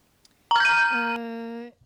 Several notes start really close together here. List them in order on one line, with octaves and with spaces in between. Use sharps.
A#5 F6 G6 D#7